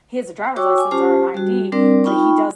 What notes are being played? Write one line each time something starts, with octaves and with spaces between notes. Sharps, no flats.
F#4 C#5 G5 C#6 D6 E6
G#5 D6
C#4 F4 G4 C5 A5
G3 F#4
G3 C4 D4 A#4 D5
D#4 F4 G5 B5 C#6